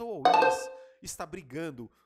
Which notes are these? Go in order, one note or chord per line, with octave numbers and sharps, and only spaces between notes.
F#5
A5
C5